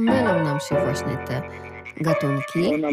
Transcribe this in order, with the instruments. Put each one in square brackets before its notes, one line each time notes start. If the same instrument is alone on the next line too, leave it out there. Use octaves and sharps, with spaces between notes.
[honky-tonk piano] D#2 G#2 G#5 A#5 A6 F7
C5 C#5 A5 A#5 C#6 F#6
F1 F#4 D5
D5 D#5 C#6 G#6